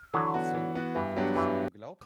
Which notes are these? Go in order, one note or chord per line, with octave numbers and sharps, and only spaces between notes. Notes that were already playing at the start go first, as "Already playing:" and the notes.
D3 E3 F#3
B3 F#4
E3
B3 F#4
G2 E3
F#3 B3 D4 G4
G2 E3